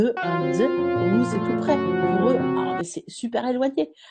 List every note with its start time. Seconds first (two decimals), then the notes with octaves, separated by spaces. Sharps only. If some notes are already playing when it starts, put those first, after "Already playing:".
0.17 F#4
0.22 F#3 F4
0.41 C4
0.59 C4
0.77 F#2
0.95 A#2
1.12 F3
1.31 A3
1.49 A3
1.67 F#2 F#4
1.85 F3
2.02 F3
2.21 C4
2.39 C3
2.57 F#3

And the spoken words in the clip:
un de, pour nous, c'est tout près pour eux, c'est super éloigné.